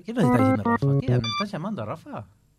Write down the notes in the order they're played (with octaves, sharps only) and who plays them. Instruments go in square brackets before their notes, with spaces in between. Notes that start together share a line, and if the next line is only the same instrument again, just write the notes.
[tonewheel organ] B3
C4
A#3
C#3
B2
D6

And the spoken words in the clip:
¿Qué nos está diciendo Rafa? ¿Qué? ¿Le están llamando a Rafa?